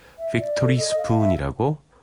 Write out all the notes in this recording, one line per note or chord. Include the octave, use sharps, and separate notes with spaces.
E5
D5
A4
D#5
F5
E5